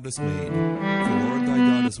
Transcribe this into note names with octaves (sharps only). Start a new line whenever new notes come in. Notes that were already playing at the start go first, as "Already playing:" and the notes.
D3
E3
G3
B3
B3